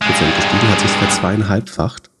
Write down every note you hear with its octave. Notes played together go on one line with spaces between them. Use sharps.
G2 G#3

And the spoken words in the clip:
Prozent gestiegen, hat sich verzweieinhalbfacht